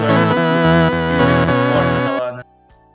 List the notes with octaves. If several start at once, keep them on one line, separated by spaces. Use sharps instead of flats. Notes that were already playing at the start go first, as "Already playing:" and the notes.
Already playing: A2
E3 C#4
B3
B3
E3
E2
E2
B2 C#4
B2 C#4
E2